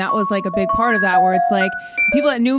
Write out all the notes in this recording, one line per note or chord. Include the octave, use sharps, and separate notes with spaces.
C#6
E5
C#6
G#6
F#5
F5
F#6
D7
D5